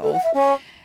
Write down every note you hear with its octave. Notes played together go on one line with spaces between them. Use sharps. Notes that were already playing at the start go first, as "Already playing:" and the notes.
A4
F#5
E5
C#4